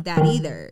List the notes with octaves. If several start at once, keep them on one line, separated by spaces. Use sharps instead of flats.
D#3